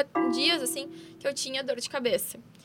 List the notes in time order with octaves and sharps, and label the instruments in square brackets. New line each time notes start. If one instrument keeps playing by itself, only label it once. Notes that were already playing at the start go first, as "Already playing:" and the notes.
[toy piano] D4 E4 F#4 F5 B5 D6